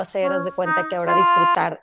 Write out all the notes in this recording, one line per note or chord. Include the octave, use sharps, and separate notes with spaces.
C#4
D#4
F4